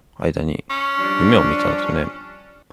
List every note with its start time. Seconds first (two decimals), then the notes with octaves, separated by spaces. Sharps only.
0.70 C#4
0.98 F3 G3 D4